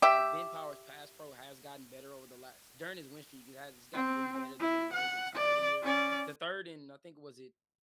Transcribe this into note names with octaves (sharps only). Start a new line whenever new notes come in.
G4 E5
C4
E4
F#5
D5
C#4 D5